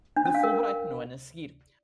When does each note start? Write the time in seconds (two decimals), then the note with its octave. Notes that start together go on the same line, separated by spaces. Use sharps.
0.17 D4
0.25 C#4
0.34 F5
0.43 A#4